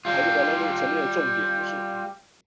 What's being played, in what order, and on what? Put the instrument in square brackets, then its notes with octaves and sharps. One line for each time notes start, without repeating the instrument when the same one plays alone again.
[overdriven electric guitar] G3 F4